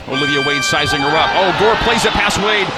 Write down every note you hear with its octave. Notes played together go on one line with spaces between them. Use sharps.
D6 G6